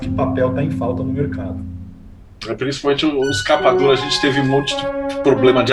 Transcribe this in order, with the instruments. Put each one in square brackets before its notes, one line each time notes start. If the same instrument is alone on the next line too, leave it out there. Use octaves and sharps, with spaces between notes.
[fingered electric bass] F2 G#2 C4
[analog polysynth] F#6
F#3
C6
G#5
C#4
C4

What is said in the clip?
que papel está em falta no mercado. É, principalmente os capaduras, a gente teve um monte de problema de